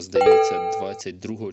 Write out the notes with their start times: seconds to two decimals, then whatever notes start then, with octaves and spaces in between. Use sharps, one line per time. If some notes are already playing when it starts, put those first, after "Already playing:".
0.16 B4
0.21 G5
0.26 A4
0.31 G5